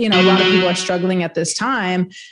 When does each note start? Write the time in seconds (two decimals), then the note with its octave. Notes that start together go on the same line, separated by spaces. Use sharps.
0.13 F#3
0.38 F#3